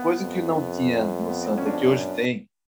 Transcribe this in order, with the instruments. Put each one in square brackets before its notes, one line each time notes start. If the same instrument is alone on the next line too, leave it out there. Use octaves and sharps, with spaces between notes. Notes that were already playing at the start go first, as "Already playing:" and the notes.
Already playing: [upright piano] B3
[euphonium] F2
[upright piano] B3
C#4
D4
C#4
[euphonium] F#2